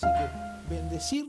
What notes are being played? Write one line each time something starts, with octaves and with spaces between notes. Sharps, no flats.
D#2 F5
G#3
D#2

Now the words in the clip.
Así que bendecir